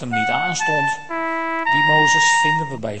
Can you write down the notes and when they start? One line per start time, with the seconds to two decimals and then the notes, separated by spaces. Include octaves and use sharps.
0.13 F#5
0.60 A5
1.10 E4
1.66 A#5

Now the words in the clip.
hem niet aanstond. Die Mozes vinden we bij